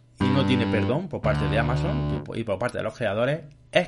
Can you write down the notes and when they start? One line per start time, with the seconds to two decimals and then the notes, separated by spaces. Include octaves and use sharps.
0.21 G2
1.24 D2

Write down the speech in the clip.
y no tiene perdón por parte de Amazon y por parte de los creadores, es